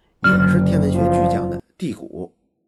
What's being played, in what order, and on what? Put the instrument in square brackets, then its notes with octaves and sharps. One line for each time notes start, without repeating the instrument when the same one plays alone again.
[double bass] F#1 [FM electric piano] D3 F#3 D5 [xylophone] F6
[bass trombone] F3